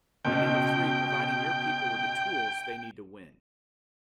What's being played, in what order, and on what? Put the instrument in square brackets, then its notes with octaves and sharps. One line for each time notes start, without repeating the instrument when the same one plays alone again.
[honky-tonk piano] F#1 B2 [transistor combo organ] G5